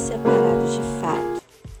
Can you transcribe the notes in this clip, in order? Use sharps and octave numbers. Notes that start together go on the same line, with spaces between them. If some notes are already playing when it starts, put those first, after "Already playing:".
Already playing: C#3 A#3 C#4 F#4
C#3 G#3 A#3 C#4 F#4 B4
A#3 F4 G#4